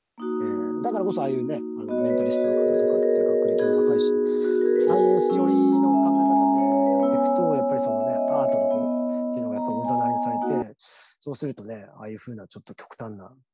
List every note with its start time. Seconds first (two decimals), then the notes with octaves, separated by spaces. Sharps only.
0.18 A#3 D#4 F#4
1.88 B3 F#4 D#5
1.98 C#5
2.10 B4
2.21 D#5
2.37 F#4
2.44 G#4
2.53 A#4
2.74 G#4
2.88 G#4
3.03 A#4
3.59 B3 D#4 F#4 G#4
3.73 G#4
3.87 G#4
4.44 F#4
4.55 F#4
4.61 A#4
4.66 G#4
4.76 B4
4.87 G#5
5.30 G#3 C#4 E4
5.72 A#5
5.83 G#5
5.93 E5
6.15 G#5
6.26 G#5
6.36 A#5
6.58 C#5
6.72 C#5
6.86 B4
7.00 B3 E4 C#5
7.15 G#5
7.85 E5
8.00 E5
8.14 D#5
8.28 C#5
8.49 C#5
8.70 B3 E4 D#5
9.56 A#5
9.70 A#5
9.85 G#5
9.98 G#5
10.41 A#3 D#4 F#4 F#5